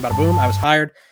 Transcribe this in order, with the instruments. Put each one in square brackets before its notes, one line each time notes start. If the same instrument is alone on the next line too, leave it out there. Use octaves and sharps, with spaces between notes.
[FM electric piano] G2 A5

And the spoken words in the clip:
bada boom, I was hired